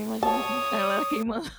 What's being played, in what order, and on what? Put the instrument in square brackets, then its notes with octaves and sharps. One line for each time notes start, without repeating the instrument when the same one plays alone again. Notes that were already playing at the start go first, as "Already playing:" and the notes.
[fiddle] C#5 [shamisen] A5 [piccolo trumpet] D#6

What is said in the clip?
Imagina a galera queimando.